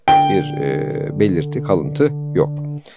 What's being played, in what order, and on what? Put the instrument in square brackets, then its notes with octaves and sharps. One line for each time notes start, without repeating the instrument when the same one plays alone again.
[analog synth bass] D3 [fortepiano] G5